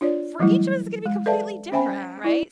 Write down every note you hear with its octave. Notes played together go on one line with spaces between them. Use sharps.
D4 F4 C#5 D5
E3 F#3 G3 A3 E4
G#3
A4 B4 D5 E5 F5 A5
C#4 C5 E5 G5 G#5 B5
E4 D5